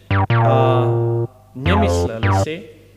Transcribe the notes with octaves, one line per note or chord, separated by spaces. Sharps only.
G2
A#2
F2
G2